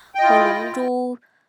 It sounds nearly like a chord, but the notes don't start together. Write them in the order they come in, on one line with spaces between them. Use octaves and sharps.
G5 D#5 F4 E4